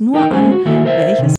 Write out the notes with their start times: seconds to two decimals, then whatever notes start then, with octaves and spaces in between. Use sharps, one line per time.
0.14 D#4 A#4 G5
0.31 G#3 C#4 G#4 C5
0.52 F#4
0.65 D#3 A3 A#3 E4 F#4 A4
0.85 A#4 C5 E5
1.18 C3 D#3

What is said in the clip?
nur an, welches